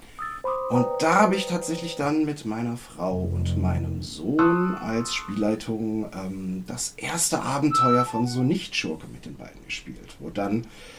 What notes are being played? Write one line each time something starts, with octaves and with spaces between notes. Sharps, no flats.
D#6 E6 A6
C5 B5 C6 D6 D#6
B4 C5 D5 G5 A#5 D#6
F1
A5 C6 C#6 D#6 E6 F#6
E6
A5
F#5